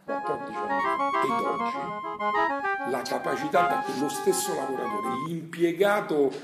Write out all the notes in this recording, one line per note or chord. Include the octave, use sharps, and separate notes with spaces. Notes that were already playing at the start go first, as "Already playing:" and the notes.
C#4 G#5
F4 G#4
C#4
F4 G#4
C#4 A#5
C#6
E4 G4 C6
C#4 C#6
E4 G4 C6
A#3 C#6
C#4 F4 G#4
A#3 C6
C#4 F4 G#4
G#3
E4 G#4
G#3 C6
E4 G#4 A#5
C#4 G#5
G4 G5
C#4
G4
C#4
F4 G#4
C#4
F4 G#4 F5
C4 G#5
G4
C4
G4
C4
G4
C4
G4
C#6
G#3 C6
C4 G4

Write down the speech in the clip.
14 anni fa, ed oggi la capacità da quello stesso lavoratore, l'impiegato